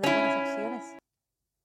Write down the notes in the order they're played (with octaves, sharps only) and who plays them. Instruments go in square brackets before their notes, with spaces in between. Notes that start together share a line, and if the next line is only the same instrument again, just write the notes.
[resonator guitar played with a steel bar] C#4 E4